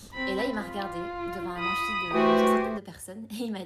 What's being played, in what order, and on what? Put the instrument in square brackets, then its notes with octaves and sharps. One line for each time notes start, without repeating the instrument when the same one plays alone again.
[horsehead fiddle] C4 B5
F4
[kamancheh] B5 D#6
[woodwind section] E3 A3 F#4 [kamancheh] G4 [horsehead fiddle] C5 G#5